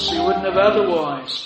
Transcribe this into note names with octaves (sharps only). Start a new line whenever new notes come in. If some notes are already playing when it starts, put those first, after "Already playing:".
Already playing: D2 D3 G3
G5
F5
C2 A#2 G3 E5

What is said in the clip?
She wouldn't have otherwise.